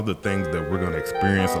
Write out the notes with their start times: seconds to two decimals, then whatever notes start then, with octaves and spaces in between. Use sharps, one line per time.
0.23 G4 G#4 C5
0.71 F3 A4 A#4
1.15 G5
1.37 B3 F#4 D#5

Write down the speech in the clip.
of the things that we're going to experience, a